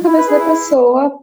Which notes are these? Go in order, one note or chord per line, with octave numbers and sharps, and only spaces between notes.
E4
B4
G#4
E4